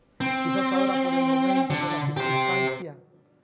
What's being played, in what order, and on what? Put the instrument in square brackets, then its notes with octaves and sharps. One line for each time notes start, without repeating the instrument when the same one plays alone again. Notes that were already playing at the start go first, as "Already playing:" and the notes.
[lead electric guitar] C4
D3
G4 C5